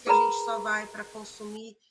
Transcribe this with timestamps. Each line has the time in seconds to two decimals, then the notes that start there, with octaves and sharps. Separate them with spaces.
0.07 G#4 A#4 B4 A#5 B5